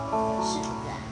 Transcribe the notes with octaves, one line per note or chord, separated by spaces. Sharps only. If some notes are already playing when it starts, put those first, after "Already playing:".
Already playing: C#4 E4 D6
A3
F#3